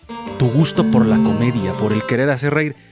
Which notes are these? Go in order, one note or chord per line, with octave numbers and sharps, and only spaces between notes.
A#3
G2
D3
G3
D2
D2
C3
D#3
F4
C3
G3
C4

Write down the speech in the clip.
tu gusto por la comedia, por el querer hacer reír.